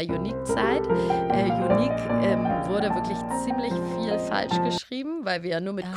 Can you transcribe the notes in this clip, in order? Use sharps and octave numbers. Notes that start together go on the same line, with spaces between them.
C2
C5
C2 A#4
G4
A4
F3 A#4
G5
A#2 G5
F5
C5
A#1 D5
D#5
A#2 D5
D#5
G5
A#1 F5
G5
A#1 A5
C4 A#5
G5
F3 C5
C5
C4 D#5
F3 A5